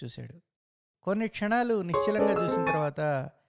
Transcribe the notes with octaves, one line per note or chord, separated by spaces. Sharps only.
G#4 C#5 C6 C#6
C#4 G#4 A4 B4 D5 D#5
G#4 D#5 E6
C4 A4
G#5 C#6 A6 D#7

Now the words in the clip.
చూశాడు. కొన్ని క్షణాలు నిశ్చలంగా చూసిన తర్వాత